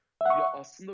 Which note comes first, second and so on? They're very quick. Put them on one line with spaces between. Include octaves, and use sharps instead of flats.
E5 F#5 C#6